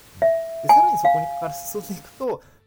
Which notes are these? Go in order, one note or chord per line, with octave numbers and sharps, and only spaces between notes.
E5
G#5
F5